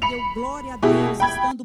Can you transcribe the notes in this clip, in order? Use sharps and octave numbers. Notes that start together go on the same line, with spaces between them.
B5 C#7 F7
B2 E4 G4 G#4
G5 B5 G#6